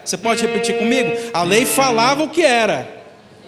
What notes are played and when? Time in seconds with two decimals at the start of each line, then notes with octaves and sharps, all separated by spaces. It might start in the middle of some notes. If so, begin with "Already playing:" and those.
0.24 A#3
1.44 D3 E5